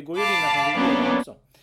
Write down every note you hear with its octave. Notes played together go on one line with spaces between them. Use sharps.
F5 A5 B5 D6
F#3 A#3 B3 C#4 D4